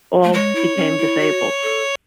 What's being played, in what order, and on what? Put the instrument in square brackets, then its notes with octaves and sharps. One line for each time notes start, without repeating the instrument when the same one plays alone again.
[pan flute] A3
[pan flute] G#3 [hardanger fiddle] C#5
[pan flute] E4
C#4
E4
F#4
A4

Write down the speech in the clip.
all became disabled.